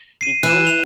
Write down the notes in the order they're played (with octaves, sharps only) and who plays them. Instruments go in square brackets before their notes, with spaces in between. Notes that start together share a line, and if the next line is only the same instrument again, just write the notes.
[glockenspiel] C7 D#7
[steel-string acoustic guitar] E3 [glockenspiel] F#6 D#7 E7
[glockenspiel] F7 G7